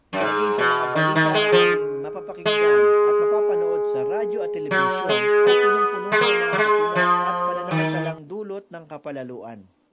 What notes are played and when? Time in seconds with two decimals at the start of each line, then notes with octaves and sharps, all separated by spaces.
0.13 F#2
0.21 G#2
0.58 B2
0.96 D#3
1.15 D#3
1.34 G#3
1.52 F3
2.46 G#3
4.71 F#3
5.09 G#3
5.47 B3
6.12 G#3
6.21 A#3
6.53 F#3
6.58 G#3
6.95 F3
7.71 D#3